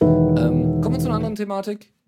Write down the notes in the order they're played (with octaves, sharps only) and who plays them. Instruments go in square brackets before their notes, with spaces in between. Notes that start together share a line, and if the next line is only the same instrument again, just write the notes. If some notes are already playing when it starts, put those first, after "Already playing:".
[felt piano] E1 D#3 B4 E5